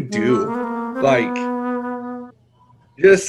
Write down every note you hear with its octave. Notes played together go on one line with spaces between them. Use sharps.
G#3
A3
A#3
B3
A#3
C4
B3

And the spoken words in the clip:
do? Like, just